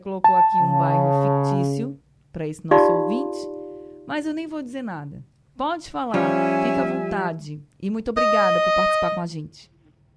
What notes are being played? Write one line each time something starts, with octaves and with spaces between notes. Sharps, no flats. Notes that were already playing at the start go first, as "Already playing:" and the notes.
A5
C#3
D#4 F4 G4 D5 F5 C6
F3 G3 C#4 F4 E5 G#5
D#5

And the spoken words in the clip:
colocou aqui um bairro fictício para esse nosso ouvinte, mas eu nem vou dizer nada. Pode falar, fica à vontade. E muito obrigada por participar com a gente.